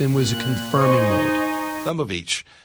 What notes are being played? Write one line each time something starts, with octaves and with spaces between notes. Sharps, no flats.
A#2 F#6
D#4 C5 D#5 G#5 C#6